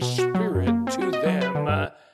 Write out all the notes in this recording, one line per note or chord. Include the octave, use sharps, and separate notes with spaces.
B2
F#4
F#3
F#2
A#3
C4
F#4
D#5
F#3
B4
D3
G2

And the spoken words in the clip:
Spirit to them uh,